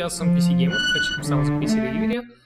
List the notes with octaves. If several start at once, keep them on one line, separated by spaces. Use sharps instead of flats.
F3
F#6
D3
A3